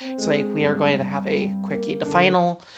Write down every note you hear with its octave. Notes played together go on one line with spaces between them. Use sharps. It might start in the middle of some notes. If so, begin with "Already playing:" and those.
Already playing: C4
G#3
G2
G2
G3
A#3
D3 D4